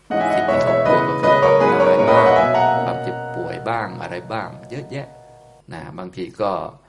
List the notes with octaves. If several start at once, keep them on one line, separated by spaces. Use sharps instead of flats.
G#2 E3 G#3 C#4 D#5 F#5
E5 G#5
D#5 F#5
E2 B2 G#3 B3 C#5 E5
C#5 E5
C#3 E3 G#3 B3 B4 D#5
C#3 G#3 C#4 B4 D#5
A#4 C#5
G#2 F#3 B3 G#4 B4
A#4 C#5
A#2 G#3 C#4 A#4 C#5
B4 D#5
C#5 E5
D#5 F#5
B2 F#3 A#3 E5 G#5
F#5 A#5
B2 A#3 C#4